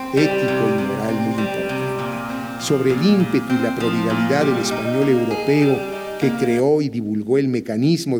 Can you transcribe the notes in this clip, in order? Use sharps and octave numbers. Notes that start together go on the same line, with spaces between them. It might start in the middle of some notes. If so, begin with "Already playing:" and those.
Already playing: C4
G3
C3
C3
C4
G3
C3
A#2
C4
F3
A#2
A#2
C4
F3
A#2
G3
D#4
A#3
G#4
G3
D#4
A#3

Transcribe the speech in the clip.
ético y moral muy importante. Sobre el ímpetu y la prodigalidad del español europeo que creó y divulgó el mecanismo